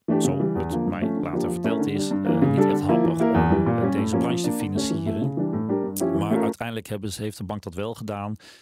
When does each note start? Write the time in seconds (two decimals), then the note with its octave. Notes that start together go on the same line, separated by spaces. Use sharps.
0.08 E3 A3 D4 G4
0.25 C#3
0.40 E3 G3
0.55 E2
0.70 D3 F3 A#3
0.86 G2
1.02 F3 A3 C#4
1.17 D3
1.33 F3 A#3 D4 G4
1.48 F3
1.64 A3 C#4 E4 A#4
1.79 D3
1.95 G3 D4
2.11 G2
2.26 E3 A#3
2.42 C#3
2.57 G3 D4 A4
2.73 D3
2.89 F3 A#3 E4
3.04 E3
3.20 A#3 E4 A#4
3.35 E2
3.50 E3 G3
3.66 A#2
3.82 G3 C#4 G4
3.97 A2
4.13 F3 A#3 C#4
4.29 F3
4.44 A#3 D4
4.60 D3
4.75 A3 C#4
4.90 E3
5.06 A3 E4
5.21 C#3
5.37 E3 G3 D4
5.53 A2
5.69 G3 D4 G4 A#4
5.83 G2
6.00 F3 C#4 E4 G4
6.15 E3
6.30 A3 C#4 F4 A#4